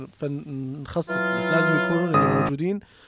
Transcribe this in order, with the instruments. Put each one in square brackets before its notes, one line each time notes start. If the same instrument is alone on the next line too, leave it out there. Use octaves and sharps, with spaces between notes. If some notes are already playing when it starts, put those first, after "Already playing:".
[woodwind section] E3 F#3 F4
[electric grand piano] G#1 D#6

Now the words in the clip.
فنخصص. بس لازم يكونون اللي موجودين